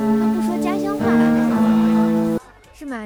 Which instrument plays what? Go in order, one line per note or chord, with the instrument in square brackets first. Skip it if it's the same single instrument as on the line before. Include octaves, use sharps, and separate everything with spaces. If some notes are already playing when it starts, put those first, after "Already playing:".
Already playing: [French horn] C#3 [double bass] A3
[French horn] D3
[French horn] D#3 [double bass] A#3
[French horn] E3 [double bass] A3